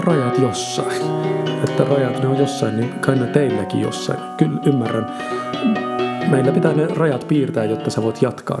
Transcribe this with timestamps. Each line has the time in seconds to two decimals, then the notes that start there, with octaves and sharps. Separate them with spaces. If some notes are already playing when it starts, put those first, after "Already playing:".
Already playing: C4 C#5 E5
0.10 B2
0.33 B2
0.56 B2
0.78 G3
1.01 D#3
1.23 G3
1.46 C4 B4
1.69 C3
1.91 C3
2.14 B3
2.36 C#3
2.59 C#3
2.82 F#3 B4
3.05 C#3
3.16 B4
3.27 F#3
3.50 F#3 C5
3.72 D4
3.84 C#5
3.95 B3
4.18 B3
4.40 B3
4.63 D4
4.85 B3 D5
5.08 D4
5.20 D#5
5.31 B2
5.53 D4 E5
5.75 B3 D#5
5.99 B2 E5
6.21 E3 D#5
6.44 E3
6.66 A3
6.89 A3
7.12 A3
7.34 E3
7.57 D3
7.80 A#3
8.02 A#3